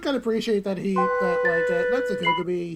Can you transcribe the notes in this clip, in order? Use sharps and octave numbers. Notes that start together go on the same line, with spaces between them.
B4 G5 C6
A6
B5 C7 F#7